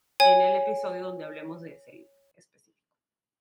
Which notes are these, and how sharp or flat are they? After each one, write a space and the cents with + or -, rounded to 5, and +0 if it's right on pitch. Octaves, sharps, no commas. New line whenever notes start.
C#5 +0 G#5 -15